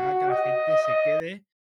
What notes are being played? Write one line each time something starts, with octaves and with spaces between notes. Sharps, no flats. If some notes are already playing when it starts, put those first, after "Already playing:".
Already playing: F#4
D#5
D#5